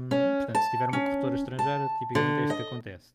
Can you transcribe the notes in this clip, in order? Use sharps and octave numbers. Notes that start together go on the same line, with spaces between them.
C#4
A5
C#4
A5
D3
D#5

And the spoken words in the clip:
um, portanto, se tiver uma corretora estrangeira, tipicamente é isto que acontece.